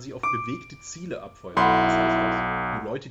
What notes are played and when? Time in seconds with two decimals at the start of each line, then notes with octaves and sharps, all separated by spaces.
0.23 D6 D7
1.57 B1 E4 A4 F#5 B5 C6